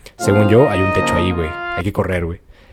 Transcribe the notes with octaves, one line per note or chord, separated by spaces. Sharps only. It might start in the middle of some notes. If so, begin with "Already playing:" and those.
A2 F3 C4 F4 F5
D#4 D#5
C#3 F3 A#3
F4 F5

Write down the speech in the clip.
Según yo, hay un techo ahí, güey, hay que correr, güey.